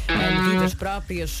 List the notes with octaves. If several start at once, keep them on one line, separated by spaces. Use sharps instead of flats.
E3
G#2
F#3